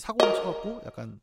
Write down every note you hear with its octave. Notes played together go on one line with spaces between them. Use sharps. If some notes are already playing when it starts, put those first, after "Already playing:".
A#4 D#5